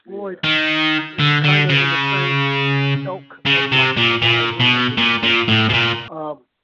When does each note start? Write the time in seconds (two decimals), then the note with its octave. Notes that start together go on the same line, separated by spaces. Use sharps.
0.44 D#3
1.20 D3
1.45 D3
1.70 C#3
3.46 C#3
3.72 C3
3.97 A#2
4.22 A#2
4.60 B2
4.98 A#2
5.23 A#2
5.48 A2
5.69 B2
5.73 A#2